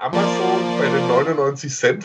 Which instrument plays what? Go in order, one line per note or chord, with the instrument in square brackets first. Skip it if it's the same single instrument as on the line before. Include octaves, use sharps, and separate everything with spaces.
[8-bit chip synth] F3 A#3 D5